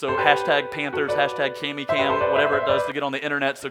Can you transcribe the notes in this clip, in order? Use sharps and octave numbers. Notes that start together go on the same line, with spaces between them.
A4 C5
G4 B4
F#4 A4
B4 D5
C5 E5
G4 B4
A4 C5
B4 D5
C5 E5
C5 E5
B4 D5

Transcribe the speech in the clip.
So hashtag Panthers, hashtag Cammy Cam, whatever it does to get on the internet so